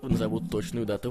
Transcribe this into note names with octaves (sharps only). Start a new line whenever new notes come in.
E3 F3 G#3 B3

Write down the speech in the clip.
назовут точную дату